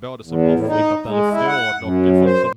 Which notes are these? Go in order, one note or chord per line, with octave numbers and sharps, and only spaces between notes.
E2
A2
D#4
G#3
E4
F#5
F#2
C5